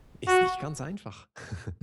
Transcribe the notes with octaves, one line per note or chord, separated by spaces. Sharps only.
F#4